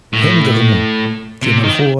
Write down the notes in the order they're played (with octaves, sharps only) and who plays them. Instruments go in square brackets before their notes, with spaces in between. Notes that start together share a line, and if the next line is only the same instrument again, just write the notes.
[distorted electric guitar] A2
C3
D#3